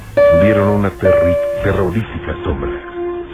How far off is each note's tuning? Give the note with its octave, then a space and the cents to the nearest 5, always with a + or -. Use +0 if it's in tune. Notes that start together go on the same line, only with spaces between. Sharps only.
D5 -35
D5 -30